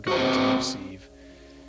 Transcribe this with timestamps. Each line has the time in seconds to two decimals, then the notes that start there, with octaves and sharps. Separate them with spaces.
0.08 F#4
0.11 C5
0.14 B4
0.18 C4